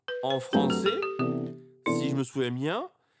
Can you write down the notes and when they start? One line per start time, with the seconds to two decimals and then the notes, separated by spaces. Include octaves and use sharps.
0.08 B4
0.30 C5
0.53 G2 F#3 A3 C4 G4 B4
0.70 A4
0.86 A4
1.03 G4
1.19 C3 E3 B3 D4 G4 A4
1.86 C3 E3 B3 D4 E4 A4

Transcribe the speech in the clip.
en français, si je me souviens bien,